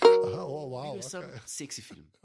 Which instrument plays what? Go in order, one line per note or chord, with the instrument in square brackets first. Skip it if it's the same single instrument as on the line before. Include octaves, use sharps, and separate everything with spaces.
[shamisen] F#3 A#4